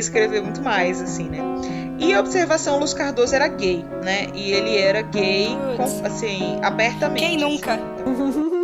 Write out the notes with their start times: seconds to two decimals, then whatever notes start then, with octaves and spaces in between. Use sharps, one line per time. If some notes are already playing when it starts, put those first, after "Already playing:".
Already playing: E3
0.13 C4 F#4
0.45 E3
0.76 C4 F#4
1.07 E3
1.38 C4 F#4
1.69 E3
2.01 C4 F#4
2.33 C#3
2.63 F#3 C#4 E4
2.95 C#3
3.26 F#3 C#4 E4
3.58 C#3
3.89 F#3 C#4 E4
4.21 C#3
4.52 F#3 C#4 E4
4.84 D#3
5.14 G#3 D#4 F#4
5.46 D#3
5.78 G#3 D#4 F#4
6.09 D#3
6.40 G#3 D#4 F#4
6.71 D#3
7.02 G#3 D#4 F#4
7.34 F#3
7.65 A3 D#4 F#4
7.97 F#3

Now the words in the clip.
escrever muito mais, assim, né. E a observação, Luz Cardoso era gay, né, e ele era gay, com, assim, abertamente. Quem nunca? Assim, então,